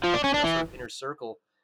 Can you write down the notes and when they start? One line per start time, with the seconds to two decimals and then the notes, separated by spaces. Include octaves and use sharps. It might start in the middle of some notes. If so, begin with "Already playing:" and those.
0.04 F3
0.14 D4
0.24 C#4
0.34 D4
0.44 E3